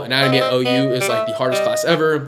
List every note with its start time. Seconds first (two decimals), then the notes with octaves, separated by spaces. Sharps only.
0.13 E5
0.22 C4 D#5
0.32 B3
0.41 C4
0.65 B3 D#5
1.01 G3
1.08 A3 E5
1.41 E5
1.52 G3 D#5
1.90 E3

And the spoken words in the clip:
Anatomy at OU is like the hardest class ever.